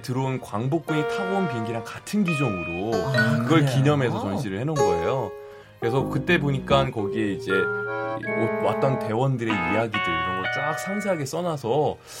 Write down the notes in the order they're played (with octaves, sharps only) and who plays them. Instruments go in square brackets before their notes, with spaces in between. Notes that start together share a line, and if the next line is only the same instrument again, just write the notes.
[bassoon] A#3 [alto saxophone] A#4
[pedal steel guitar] D#5
[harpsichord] A3
[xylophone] D#5 F#6
[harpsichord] G#4 C#5
[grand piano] G4
G#1
B1
C#2
[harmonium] D2 [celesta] G4
[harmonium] G3 [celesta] G#4 F6
[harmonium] E4 C#5 G5
[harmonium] G#3 A3 [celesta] G#6 C#7
[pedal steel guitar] B3 D#4 F4 G#4 A4
F#4 C#5
D5 D#5 F#5 F#6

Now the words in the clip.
들어온 광복군이 타고 온 비행기랑 같은 기종으로 아, 그걸 그래요? 기념해서 전시를 해놓은 거예요. 그래서 그때 보니까 거기에 이제 왔던 대원들의 이야기들 이런 걸쫙 상세하게 써놔서